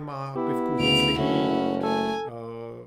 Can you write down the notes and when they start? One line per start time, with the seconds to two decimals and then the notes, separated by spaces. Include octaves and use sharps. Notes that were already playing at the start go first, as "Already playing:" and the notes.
0.36 B3 E4 G4
0.80 D2 C#3 D7 F7
1.19 F#1 A3 C#4 F#4
1.83 A3 A4 G#5